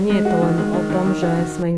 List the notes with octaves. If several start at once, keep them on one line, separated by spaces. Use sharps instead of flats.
G#3
F#4
D#3
G#3
D#3
D#3
D#3
F#4
D#3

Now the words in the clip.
nie je to len o tom, že sme